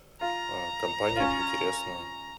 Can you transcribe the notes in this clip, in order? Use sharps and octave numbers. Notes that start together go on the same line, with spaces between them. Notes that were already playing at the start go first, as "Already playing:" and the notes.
F4 A#5
C#4 F4